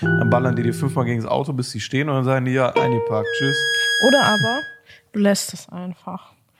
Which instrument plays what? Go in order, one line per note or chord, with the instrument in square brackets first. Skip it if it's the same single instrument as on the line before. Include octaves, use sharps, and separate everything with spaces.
[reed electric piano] G#2 E3 F4 G4 F#6
[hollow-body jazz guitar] A#4
[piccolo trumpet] G#6